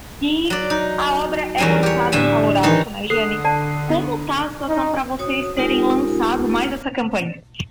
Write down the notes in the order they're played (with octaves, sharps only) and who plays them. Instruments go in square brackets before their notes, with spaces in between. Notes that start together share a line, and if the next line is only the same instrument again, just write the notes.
[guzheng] F#3 D5
D#4
E2 F#3 G3 A#4 G#5
G4 C#5
A2 D3 G3 E5 G#5
D#3 E3 D#4 C#5
[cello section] D3 [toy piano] A4 [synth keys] D#6 F#6 C7
[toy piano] D5 A5
[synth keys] B3
[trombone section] D#4
[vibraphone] F#4 C#5 D#6
G#3 D#4 F4 G4 A#4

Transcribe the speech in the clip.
E a obra é orçada um valor alto, né, Jane? Como está a situação para vocês terem lançado mais essa campanha?